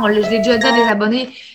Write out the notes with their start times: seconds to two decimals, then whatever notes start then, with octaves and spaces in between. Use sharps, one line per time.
0.23 E5
0.61 A#3 A#5 G#6 A#6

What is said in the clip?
On Je l'ai déjà dit à des abonnés.